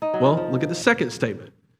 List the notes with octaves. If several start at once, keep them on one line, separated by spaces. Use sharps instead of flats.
D#4
F#3
F4
F3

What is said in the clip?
Well, look at the second statement.